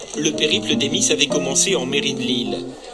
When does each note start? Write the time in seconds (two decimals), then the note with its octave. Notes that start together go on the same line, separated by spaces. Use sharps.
0.14 A3
0.33 D#4
0.52 A2
0.72 A#2
0.91 C4
1.11 C4
1.30 F3 D#5
1.49 F3
1.68 F3
1.88 A3
2.07 C3
2.27 C3
2.45 F4 F5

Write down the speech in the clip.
le périple des Miss avait commencé en mairie de Lille.